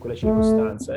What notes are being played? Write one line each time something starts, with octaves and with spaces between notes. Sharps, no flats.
A3